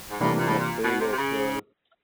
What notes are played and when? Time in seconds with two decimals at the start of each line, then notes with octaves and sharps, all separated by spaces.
0.10 G#2
0.20 A2 C3 E3 G3 A#3 D4
0.37 A#2
0.47 A2
0.59 A#2
0.84 B2
1.00 C3
1.12 C3
1.17 C#3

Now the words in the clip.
niet mag spelen of eh,